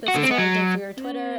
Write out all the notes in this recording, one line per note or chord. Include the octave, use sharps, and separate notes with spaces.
F#4
D3
C4
B3
F#3